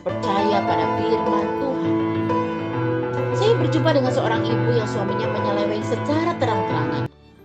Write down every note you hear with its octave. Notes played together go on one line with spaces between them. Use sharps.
A2 D5
E3 B4
E3 A5
A2 F5
A2 A4
A2 B4
E3 A4
E3 B4
E3 B4
E3 A4
E3
E3
A2
A2
A2
A2 B4
E3
A2
B2
B2
B2
B2 C5
B2 B4
B2 C5
B2
B2
B2
A2 D5
E3
A2
B2
B2
B2
E3
E3 B4
A2 C5
A2 B4
E3
A2
A2
A2
A2
E3
A2
A4
E3
B2 B4
B2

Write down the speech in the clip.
percaya pada firman Tuhan. Saya berjumpa dengan seorang ibu yang suaminya menyeleweng secara terang-terangan.